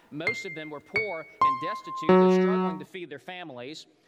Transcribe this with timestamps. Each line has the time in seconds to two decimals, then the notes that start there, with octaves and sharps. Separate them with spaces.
0.27 C7
0.96 C#7
1.41 C6
2.09 F#3